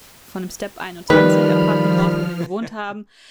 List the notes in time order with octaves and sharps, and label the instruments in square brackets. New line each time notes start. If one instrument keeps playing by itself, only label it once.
[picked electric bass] D#3 G3 [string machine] F3 F6 [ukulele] B4 [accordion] B5